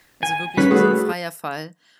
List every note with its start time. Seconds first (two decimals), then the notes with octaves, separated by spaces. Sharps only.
0.23 G#5
0.57 G3 C#4 B4 C#5 B6
0.71 A3 F#4 G#4